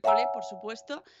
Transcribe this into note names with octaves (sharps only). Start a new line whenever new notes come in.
C#5 E5 F#5 G#5 A#5 E6